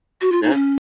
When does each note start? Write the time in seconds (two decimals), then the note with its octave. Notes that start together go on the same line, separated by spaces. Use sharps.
0.22 F#4
0.32 F4
0.43 D#4
0.54 C#4